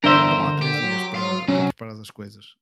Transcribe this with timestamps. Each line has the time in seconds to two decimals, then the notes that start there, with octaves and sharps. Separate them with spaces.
0.04 E2 G2 D3 D4 A#4 C5 E5
0.62 G4
0.83 F#3
1.15 F5 C6
1.48 C3 F#3 C#4